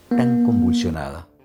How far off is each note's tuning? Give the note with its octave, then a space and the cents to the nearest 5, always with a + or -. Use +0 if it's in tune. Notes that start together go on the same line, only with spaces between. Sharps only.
A#3 +40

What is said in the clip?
tan convulsionada